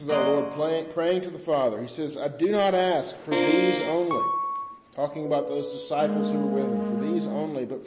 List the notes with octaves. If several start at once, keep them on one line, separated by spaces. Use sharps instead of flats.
F#3 A#3 C5 D5 D#5
A#3 D4 F4 C5
C#6
B4
G#3 A#3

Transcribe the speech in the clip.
is our Lord praying to the Father. He says, I do not ask for these only, talking about those disciples who were with him, for these only, but